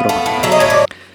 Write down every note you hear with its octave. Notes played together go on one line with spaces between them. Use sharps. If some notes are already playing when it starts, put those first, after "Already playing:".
Already playing: B3 F5
A3
A2
F#3 E5
D#5
A2 C#5
D5